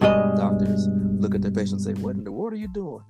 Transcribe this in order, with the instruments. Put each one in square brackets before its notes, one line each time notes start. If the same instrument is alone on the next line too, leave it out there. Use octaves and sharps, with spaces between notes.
[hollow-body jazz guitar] G2 B2 G3 G#3 D#5